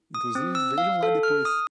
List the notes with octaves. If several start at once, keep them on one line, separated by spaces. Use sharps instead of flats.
D#6
C4
E6
F5
A4
F6
D#6